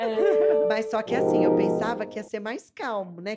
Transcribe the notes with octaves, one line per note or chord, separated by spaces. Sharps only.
A4 D5
G#2 B2 F3 D#4 G4 A#4